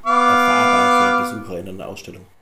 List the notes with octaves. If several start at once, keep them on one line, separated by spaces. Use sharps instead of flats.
B3 F5 D6